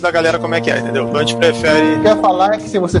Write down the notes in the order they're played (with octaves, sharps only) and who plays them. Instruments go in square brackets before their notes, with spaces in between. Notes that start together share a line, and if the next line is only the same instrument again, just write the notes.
[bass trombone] A#2
[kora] D#4